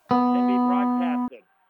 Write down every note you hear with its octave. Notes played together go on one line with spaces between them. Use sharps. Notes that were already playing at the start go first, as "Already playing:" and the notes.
B3